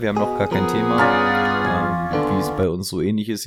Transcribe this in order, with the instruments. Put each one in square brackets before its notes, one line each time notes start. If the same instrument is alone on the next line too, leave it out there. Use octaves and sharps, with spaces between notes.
[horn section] B2 [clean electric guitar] G#4
[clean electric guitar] F3 A#4 [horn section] B3 G#4
[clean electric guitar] G2 A#5 [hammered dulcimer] C#4 F4 D5
[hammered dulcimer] G#5
[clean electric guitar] D#2 B3 D4 [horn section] D3